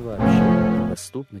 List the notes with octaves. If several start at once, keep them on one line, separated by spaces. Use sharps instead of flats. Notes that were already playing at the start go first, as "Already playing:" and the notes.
F1 G#2 F3 A3 B3 C#4